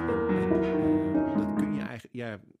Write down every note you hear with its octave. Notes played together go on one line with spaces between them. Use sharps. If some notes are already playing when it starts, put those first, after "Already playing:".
Already playing: E2
A#3
F#3
A#3 E4
D#3
D#4
D#3
C#4 D#4
G#3
G#3